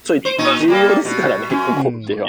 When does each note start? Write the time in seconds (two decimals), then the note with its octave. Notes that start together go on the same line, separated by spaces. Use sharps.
0.25 C5
0.38 A#2 D#4
0.68 G3 A#3 A4
1.05 B2
1.50 F#2 C#4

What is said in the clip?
ちょい三日重要ですからね、ここっては。